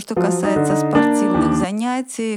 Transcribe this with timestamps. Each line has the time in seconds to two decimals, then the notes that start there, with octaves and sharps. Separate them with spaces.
0.16 F3 F#3 F4
0.43 D#4
0.56 D3
0.69 D#4
0.95 A#3 D4 D5
1.34 D#2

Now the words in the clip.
что касается спортивных занятий,